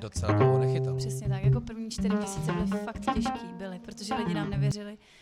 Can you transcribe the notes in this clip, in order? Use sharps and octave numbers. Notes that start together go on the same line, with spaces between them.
F2
G#2
C3
C3
C3
A#3
G3
G#3
G3
D#3
F3
G3
G#3
G#3
C4
A#3
C4
A#3
C4
A#3
F3
D#3
C3
C#3